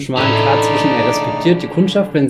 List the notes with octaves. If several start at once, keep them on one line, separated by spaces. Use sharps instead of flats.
A2 D3 C#4 D#4 D5 E5 A5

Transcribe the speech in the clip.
schmalen Grat zwischen, er respektiert die Kundschaft, wenn